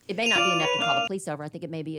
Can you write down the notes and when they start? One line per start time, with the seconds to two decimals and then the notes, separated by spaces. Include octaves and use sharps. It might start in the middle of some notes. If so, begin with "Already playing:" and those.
0.23 D#7 F7
0.36 F4 D5
0.60 B4 C#5
0.79 A#3 D4 F5